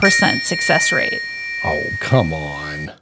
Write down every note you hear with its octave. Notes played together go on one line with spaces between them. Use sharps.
A#6 D7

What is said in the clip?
success rate. oh, come on.